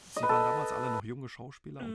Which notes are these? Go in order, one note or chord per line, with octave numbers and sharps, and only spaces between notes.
D#5
B4
A4